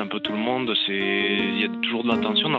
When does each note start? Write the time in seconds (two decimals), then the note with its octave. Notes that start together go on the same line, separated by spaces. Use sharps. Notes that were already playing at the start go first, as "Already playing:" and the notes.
Already playing: D4
0.25 D#4
1.00 F4
1.20 G#3
1.39 A#3
2.11 A#3
2.15 G#3